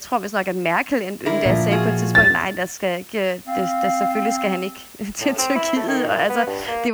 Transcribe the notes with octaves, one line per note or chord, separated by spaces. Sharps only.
D3 E4 A#4
A#2 F3
F4 F#4 G#4
A6
C4 F5
A2
C4
E4
A3
D#3
A#2
B3
G2
A#3